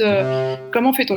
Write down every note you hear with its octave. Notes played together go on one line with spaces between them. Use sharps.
G#3
A2
C3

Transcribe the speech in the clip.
Euh, comment fait-on?